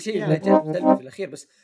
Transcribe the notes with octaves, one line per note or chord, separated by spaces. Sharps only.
D#3
G3 C4 D#4
D#3
G3 C4 D#4